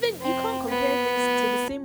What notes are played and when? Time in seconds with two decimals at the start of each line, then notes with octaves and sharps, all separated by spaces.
0.21 C4
0.68 B3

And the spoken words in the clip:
then you can't compare this to the same